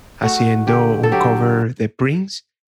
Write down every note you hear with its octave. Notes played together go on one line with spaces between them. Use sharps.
A3 F#4
D3 G4
A4
F#3 G4